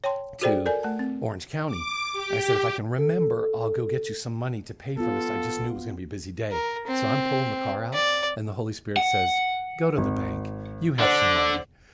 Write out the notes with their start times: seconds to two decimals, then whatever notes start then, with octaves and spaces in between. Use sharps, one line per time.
0.04 C#5 G5 A5 C6
0.41 F#4 G#4 A4 C5 D5 G5
0.66 A4 A#4 D5 G#5
0.83 A3 A5
0.99 C4
1.66 D6
2.13 G4
2.98 A4
4.98 B3 F4 A4
6.52 A#4
6.88 C4
7.94 D5
8.97 F#5
9.97 G#1
10.99 D3 C5 D5 F#5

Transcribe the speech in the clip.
to Orange County. I said, if I can remember, I'll go get you some money to pay for this. I just knew it was going to be a busy day. So I'm pulling the car out, and the Holy Spirit says, Go to the bank. You have some money.